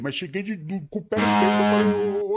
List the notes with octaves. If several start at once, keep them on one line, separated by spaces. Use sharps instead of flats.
G#2